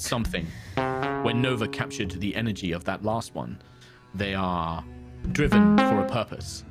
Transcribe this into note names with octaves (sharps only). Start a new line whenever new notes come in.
F#3
A2
C3
C#3
F#3
F#3
G#3
C4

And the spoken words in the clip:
something. When Nova captured the energy of that last one, they are driven for a purpose.